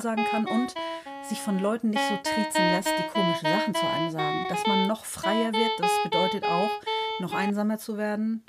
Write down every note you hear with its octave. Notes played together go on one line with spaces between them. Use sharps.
G#4
F#4
E4
C#4
C#4
D#4
D#4
D#4
E4
D#4
E4
F#4
F#4
G#4
A4
E4
A4
G#4
A4
G#4
A4
G#4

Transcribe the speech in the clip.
sagen kann und sich von Leuten nicht so triezen lässt, die komische Sachen zu einem sagen. Dass man noch freier wird, das bedeutet auch, noch einsamer zu werden.